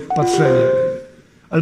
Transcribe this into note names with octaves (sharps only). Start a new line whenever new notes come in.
F#5
F4
G4
C5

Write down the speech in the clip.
patrzenie. Ale